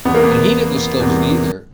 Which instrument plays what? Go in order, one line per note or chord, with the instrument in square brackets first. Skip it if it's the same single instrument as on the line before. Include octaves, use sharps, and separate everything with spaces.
[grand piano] E2 C3 E3 B3
A#3
B3
E2 C3 E3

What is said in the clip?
And he didn't disclose it either.